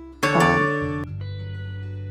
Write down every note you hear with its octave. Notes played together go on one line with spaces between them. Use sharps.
D3 C#5
D5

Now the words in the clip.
Um,